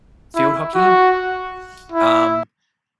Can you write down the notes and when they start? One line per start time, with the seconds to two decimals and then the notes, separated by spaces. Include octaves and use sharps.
0.36 E4
0.75 F#4
1.92 E4